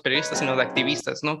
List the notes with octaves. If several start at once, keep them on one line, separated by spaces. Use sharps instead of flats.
D#4 B4 C#5
C#3 F#3 C4 C#4
A#2 E4 G#4